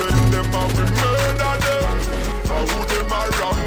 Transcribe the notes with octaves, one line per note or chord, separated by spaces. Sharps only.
A2 C4